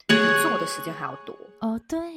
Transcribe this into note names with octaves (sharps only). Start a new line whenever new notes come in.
G#4 C#5 F#5